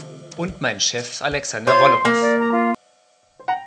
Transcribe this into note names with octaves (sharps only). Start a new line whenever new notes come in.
F4 C5 C#5 C6
A#3
D5
A#5
F4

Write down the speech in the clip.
Und mein Chef Alexander Wollerow.